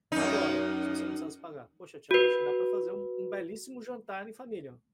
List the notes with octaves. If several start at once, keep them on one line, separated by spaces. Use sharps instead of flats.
F#2 D#4
F#4 B4